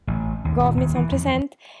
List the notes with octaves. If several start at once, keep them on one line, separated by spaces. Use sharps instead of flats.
A1
D#2
D#1
D#2
E3
F2